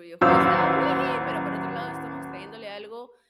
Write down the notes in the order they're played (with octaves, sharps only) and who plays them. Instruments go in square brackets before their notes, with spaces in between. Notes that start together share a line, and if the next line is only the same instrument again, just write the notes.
[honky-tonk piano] A1 D#2 F#3 C5 F5 E6